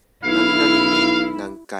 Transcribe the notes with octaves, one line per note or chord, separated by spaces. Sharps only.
B1 E4 F5